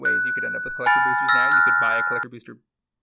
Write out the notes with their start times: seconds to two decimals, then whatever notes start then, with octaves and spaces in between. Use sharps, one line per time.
0.05 F#6
0.86 G#5 B5 F6 A6 C#7
1.29 E6 F6 A6 A#6
1.52 F6 F#6